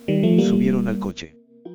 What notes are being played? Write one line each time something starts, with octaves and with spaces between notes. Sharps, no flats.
D#3 G3
F3 A3
G3 A#3